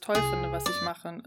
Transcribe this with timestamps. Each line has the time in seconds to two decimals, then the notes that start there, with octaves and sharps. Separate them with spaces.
0.15 C2 G#4
0.66 F#2 D5